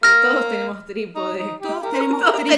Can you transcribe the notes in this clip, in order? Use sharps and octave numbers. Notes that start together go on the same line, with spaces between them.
G3 A#3 F6 A#6
D#4
D#4
G4
G4 A#4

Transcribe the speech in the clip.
Todos tenemos trípode. Todos tenemos Todos trípode